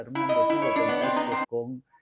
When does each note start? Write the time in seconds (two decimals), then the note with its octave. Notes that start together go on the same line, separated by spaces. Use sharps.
0.15 E4
0.29 D#5
0.50 E4
0.62 C#5
0.76 D4
0.88 B3
1.03 C4
1.16 D#4
1.32 C4